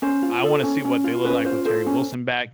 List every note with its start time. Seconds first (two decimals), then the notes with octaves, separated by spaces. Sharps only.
0.02 C#4 C5
0.22 F4
0.44 A4
0.63 C#4
0.85 C#4
1.04 F4
1.25 C#4 B4
1.45 F4 C5
1.65 A4 C5
1.86 C#4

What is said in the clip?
I want to see what they look like with Terry Wilson back.